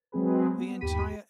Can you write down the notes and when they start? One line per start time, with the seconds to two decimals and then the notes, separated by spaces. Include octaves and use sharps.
0.12 F#3 G#3 C4 G#4 B4
0.58 B3
0.81 G1 D#2 G4 B5 B6 D#7